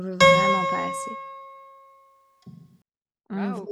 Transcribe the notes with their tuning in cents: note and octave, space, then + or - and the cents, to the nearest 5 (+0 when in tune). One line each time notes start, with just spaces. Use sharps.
C#5 -35